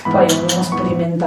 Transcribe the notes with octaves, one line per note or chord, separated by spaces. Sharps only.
G#2 E3 B3 B5
G#2 E3 B3 C#6